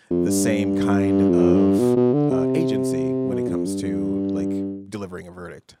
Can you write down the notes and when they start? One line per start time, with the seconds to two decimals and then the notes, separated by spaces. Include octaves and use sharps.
0.11 F2
0.27 G2
1.29 F2
1.54 G2
1.79 B2
1.96 B2
2.13 D3
2.31 C3
3.32 B2
3.49 F2
3.66 G2
3.82 G2